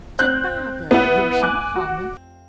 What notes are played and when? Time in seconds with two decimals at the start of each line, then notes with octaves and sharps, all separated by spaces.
0.19 C4 F#6 G6
0.91 B3 E4 F#5
1.42 G#5 D6 F#6
1.76 F#4